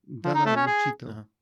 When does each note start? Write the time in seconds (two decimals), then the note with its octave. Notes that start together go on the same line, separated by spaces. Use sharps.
0.24 F3
0.35 D#4
0.45 A3
0.56 C#4
0.66 G#4